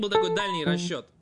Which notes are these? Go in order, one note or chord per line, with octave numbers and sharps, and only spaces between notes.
A4
B5
F3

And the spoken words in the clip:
был такой дальний расчет